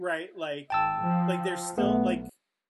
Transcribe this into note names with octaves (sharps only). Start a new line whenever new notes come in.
G#1 G5 A5 E6
F3
B1 A3 B3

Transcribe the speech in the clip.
right like like there's still like